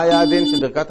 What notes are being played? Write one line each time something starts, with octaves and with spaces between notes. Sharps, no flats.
D4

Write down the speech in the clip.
היה הדין של ברכת